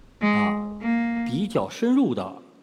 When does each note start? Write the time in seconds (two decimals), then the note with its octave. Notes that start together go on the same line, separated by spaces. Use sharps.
0.22 G#3
0.82 A#3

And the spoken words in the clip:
啊比较深入的